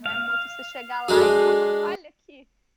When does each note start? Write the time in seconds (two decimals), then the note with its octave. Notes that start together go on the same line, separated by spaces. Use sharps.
0.06 F5
1.08 G#3 D4 F#4 G#4 A4